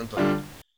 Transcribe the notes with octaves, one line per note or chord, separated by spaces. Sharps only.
D3 G3 D4 F4